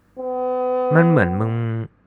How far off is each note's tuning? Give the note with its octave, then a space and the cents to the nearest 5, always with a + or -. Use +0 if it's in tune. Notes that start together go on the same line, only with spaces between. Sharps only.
B3 +40